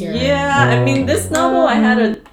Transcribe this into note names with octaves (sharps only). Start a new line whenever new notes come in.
E2
B2
F#2
C4
A3